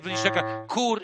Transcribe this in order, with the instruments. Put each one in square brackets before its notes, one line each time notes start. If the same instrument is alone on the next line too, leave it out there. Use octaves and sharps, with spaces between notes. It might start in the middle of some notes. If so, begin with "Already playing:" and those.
[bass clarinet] A2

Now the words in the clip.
bet viņš saka, kur